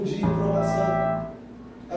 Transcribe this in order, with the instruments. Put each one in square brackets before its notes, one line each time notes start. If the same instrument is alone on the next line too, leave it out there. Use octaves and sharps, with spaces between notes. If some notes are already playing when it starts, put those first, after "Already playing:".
[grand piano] A1
[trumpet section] G4 E5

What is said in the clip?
de provação. A